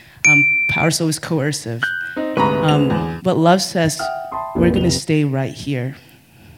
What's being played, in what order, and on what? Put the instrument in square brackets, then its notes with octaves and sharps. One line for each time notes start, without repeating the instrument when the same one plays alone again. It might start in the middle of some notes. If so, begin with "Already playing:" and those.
[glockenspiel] D7
[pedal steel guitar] F#6 G6
[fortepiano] C4 D#4
[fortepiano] D2 G#2 C3 [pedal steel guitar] B4 [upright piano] A#5 B5 C#6
[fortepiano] D2 G#3 C4 [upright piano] F7
[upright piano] E2
[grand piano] E5 F#5 G5 D#6 F6
E5 G5 A5 B5 C6 D#6
F1 A#1 E3 A#3 A#4 B4
F1 F2 C3 F7 G7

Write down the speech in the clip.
Um, power is always coercive. Um, but love says, we're going to stay right here.